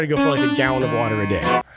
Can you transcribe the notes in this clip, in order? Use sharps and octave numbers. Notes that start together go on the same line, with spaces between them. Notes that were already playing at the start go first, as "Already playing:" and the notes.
C#4
D4
D#3
G#2 B2 F3